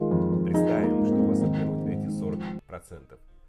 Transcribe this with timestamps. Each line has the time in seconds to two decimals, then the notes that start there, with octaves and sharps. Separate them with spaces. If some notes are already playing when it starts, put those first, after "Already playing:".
Already playing: D#3 G#3 F4 A#4
0.11 F2
0.33 F2
0.54 F3 D#4 G#4
0.77 G#3
0.83 A#3 D#4
0.98 G#2
1.06 A#3
1.12 C4
1.20 G#2
1.41 D#3 C4
1.63 G#3
1.85 G#2
2.06 G#2
2.29 F3